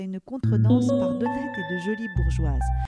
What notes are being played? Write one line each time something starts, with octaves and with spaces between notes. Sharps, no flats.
A2
B3
C#5
A5
A6
B1
G5